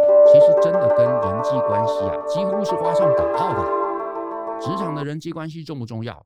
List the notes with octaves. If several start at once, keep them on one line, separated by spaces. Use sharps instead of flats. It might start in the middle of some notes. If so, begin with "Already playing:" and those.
Already playing: D4 D5 E5
G3 G4 C5
G3 A4
D4 A4
G3 G4 C5
D4 G4 C5
D4 G4
A3
A3
D4
A3
A3
D4
A3
D4
A3 A4
A3 G4
A3 A4
E4 A4 D5
E4 G4 C5
E4 G4 C5
E4 A4
E4 G4
E4
A3
A3
A3
A3
A3
C4
A3